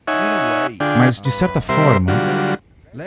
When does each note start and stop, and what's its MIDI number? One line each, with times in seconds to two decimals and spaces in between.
0.08 0.67 63
0.08 0.67 73
0.08 0.67 76
0.08 0.67 78
0.08 0.67 80
0.80 1.09 50
0.80 1.09 62
0.80 1.09 65
0.80 1.09 68
0.80 1.09 79
1.25 1.58 71
1.69 1.97 48
1.69 1.97 55
1.69 1.97 70
1.69 1.97 72
1.69 1.97 76
1.69 1.97 84
2.08 2.55 50
2.08 2.55 54
2.08 2.55 55
2.08 2.55 65
2.08 2.55 66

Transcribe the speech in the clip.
Mas, de certa forma,